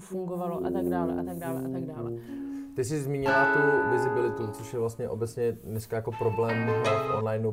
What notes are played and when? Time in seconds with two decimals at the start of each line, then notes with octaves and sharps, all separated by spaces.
0.11 F#3
0.58 F2
1.44 C3
1.95 A#2
2.28 C#4
3.26 C#4 E4 G#4 A4 A5 F#6
6.12 A5
6.49 F2 B2 D#4
6.68 A4 C6
6.84 C3 G#4 C5 D#5 E5 D#6